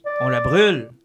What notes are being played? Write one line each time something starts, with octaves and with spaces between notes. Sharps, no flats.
D5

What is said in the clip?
On la brûle.